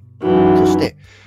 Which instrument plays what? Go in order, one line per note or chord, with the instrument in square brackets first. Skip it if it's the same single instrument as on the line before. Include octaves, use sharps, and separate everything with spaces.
[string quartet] F#2 E3 [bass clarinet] D#4 [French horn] F#4